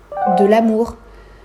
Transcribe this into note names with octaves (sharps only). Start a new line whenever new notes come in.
C5 D5 E5 F#5 G5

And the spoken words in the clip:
de l'amour.